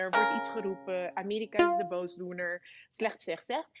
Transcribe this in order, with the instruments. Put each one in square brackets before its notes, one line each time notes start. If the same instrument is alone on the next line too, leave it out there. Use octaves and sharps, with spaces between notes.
[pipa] C#3 A#4
[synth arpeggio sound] F4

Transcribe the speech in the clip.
Er wordt iets geroepen. Amerika is de boosdoener. Slecht zegt, zegt.